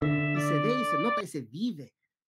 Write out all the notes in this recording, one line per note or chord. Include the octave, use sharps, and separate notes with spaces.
D3 E5
D5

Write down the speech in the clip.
Y se ve y se nota y se vive.